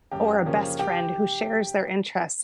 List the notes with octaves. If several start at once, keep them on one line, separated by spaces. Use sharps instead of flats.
F#2 G4
C#3 F3 A#3 C#4
G4